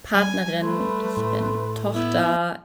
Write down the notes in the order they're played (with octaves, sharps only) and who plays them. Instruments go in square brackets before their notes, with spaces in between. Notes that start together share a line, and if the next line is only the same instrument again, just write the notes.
[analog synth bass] G3 [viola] G#5
[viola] A3 [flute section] B4 B5 C6
[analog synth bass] A2
[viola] B3 E4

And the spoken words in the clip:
Partnerin, ich bin Tochter,